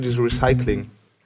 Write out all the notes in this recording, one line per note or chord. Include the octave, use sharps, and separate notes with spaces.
B2
B2
C3
B2
B2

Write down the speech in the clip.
dieses Recycling.